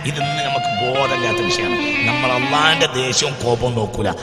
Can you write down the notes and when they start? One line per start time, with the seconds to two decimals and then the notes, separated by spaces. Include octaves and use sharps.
0.21 F5
0.95 G#4
1.05 F4
1.79 D4
1.95 C#4
2.11 D4
2.42 C#4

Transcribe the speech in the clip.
ഇതിന്ന് നമുക്ക് ബോധമില്ലാത്ത വിഷയമാണ്. നമ്മൾ അള്ളാന്റെ ദേഷ്യവും കോപവും നോക്കൂല.